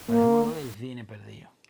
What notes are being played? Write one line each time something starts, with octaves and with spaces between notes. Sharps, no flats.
A#3